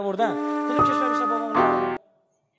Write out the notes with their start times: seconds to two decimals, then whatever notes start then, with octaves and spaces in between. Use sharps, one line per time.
0.19 D4 G#4
0.79 D#6
1.55 E2 B2 G4 F5 C6 D6